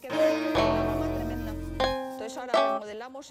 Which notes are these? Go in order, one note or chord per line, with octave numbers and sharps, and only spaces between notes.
A2 D#4
F1 E3 F#3 A3
C4 G#5
C#4 G4 E5